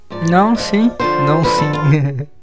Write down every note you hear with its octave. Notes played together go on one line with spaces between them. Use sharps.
G#2 F3 D5
G#2 F3
F2 D3 F3 C5
F2 D3 F3 B4
A4
F4